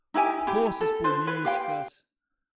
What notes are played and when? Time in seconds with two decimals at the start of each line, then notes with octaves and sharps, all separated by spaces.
0.14 D#4 E4 G4 G#5
0.47 E4 G4
0.80 A4
1.04 F4 B4 C5
1.27 E4 B4
1.45 G4 F5 G5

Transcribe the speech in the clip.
forças políticas,